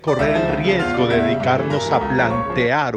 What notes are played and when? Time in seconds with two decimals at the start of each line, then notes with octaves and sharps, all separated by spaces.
0.08 D5
0.19 C#2 E5
0.35 C#3 F3
0.49 C#2
0.64 C#3 F3
0.79 E2 F4 F5
0.94 C#3 G3 D5
1.10 E2 E5
1.25 C#3 G3
1.40 G2
1.55 E3 A3
1.70 G2 A#4 A#5
1.85 E3 A3
2.01 C#2
2.16 C#3 F3
2.30 C#2 C#5 C#6
2.45 C#3
2.50 F3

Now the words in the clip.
correr el riesgo de dedicarnos a plantear